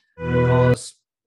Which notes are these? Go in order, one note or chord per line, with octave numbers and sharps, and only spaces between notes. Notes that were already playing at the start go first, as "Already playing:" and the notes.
E2 B2 B4